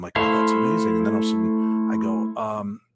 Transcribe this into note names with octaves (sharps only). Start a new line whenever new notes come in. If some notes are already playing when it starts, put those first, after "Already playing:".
A3 E4 A4 C5 F5